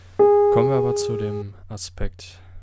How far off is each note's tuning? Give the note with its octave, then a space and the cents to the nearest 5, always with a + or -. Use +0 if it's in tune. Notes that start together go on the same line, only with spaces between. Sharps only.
G#4 -20